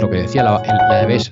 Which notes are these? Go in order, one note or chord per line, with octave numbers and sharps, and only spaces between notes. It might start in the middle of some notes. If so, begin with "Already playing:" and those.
Already playing: A#2 G#3 C#5
F#5
F#5
F#5
C#5
A#2 G#3